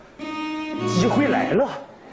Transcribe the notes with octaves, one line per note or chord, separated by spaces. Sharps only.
D#4
A#2 G#3 F#4
B3 C4 D#4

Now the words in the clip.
机会来了，